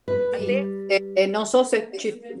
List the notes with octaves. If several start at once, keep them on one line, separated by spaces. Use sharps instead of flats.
B4
G3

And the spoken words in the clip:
A sì. te. E, e, non so se ci,